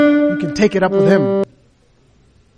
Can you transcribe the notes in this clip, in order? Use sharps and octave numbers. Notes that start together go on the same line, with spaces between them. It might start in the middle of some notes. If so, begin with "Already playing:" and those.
Already playing: D4
G3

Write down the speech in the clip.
You can take it up with him.